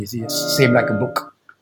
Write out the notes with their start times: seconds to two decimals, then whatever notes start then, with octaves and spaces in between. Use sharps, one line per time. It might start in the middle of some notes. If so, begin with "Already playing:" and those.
0.20 E2 C#3 D4 F4 D#5 F5